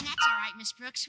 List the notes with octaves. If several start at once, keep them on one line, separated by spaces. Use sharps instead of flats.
A#5 D#6 F6 F#6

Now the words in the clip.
that's all right, Miss Brooks.